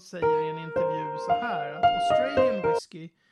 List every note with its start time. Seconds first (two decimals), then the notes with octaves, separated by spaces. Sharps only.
0.22 A#4
0.76 C5
1.30 F5
1.83 F5
2.10 D#5
2.37 C5
2.64 A#4